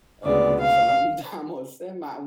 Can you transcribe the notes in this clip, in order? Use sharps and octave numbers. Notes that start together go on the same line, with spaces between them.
D2 C#3 G#3 B3 D5
F5